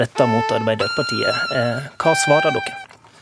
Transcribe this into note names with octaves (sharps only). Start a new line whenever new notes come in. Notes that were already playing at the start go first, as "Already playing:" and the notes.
A4
F6
G5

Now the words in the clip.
retta mot Arbeiderpartiet. Hva svarer dere?